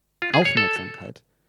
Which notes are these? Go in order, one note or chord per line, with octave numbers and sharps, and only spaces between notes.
F4
G#4
C#5
A4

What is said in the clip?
Aufmerksamkeit